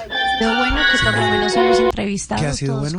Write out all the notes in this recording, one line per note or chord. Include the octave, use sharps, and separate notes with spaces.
G5 G6 A6
G5 A#5 D6 F6 F#6
C#6 F#6 G#6 A#6 B6
F#4 G#4 A#6
F4 F#4 B4 C6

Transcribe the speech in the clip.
Sido bueno que Señora. por lo menos en los entrevistados todos bueno?